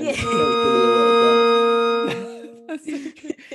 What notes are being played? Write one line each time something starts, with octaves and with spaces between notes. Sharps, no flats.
A#3 D#6